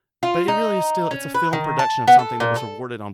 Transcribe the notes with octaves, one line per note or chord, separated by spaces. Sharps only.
F4
D#4
C#4
B4
D#3
A5
B3
A4
A#2
A4